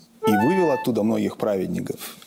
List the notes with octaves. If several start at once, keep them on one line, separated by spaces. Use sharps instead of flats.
A4
F#5
A5